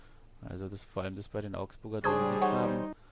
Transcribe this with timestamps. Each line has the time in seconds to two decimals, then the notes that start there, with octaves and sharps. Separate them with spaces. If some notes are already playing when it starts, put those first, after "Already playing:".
2.04 C#3 G3 D4 G#4 C5 A5 D#6 G#6
2.41 E3 D#4 C5 C#5 F#5